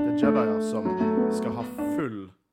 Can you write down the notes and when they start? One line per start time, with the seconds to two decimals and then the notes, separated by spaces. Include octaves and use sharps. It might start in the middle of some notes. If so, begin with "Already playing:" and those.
Already playing: D4
0.23 A3
0.85 F#3
1.00 A3
1.17 B3
1.78 D4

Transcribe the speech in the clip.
Det er Jedier som skal ha full